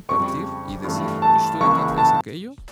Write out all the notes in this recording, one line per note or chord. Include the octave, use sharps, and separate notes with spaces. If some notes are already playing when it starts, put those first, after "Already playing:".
F2 C#3 G3 C#6
G2 E3 A3
A5
C#2 C#3 E3 A#3 C#6
A5